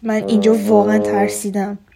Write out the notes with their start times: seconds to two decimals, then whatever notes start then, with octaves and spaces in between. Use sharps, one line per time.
0.20 G2
0.64 G#2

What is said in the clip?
من اینجا واقعا ترسیدم.